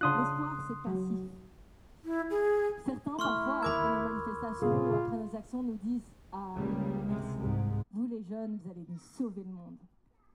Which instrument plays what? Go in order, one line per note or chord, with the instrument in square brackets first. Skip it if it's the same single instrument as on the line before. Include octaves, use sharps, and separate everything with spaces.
[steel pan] C#3 D4 F4 [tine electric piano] C6 D#6 F#6
[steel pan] F#3
[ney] E4
G#4
[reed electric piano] A3 [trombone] E4 [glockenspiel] C6 C#6 F6
[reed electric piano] D#2 A#4 E6 [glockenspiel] B5 D6 G#6
[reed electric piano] G2 A#2 C#3 [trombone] F4 [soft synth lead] G#4
[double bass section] C#2 C#3 G3 A#3
C3 G#3
C2 G#2